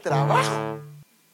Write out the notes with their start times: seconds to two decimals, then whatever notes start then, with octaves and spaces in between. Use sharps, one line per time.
0.10 A2 D3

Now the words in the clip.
trabajo,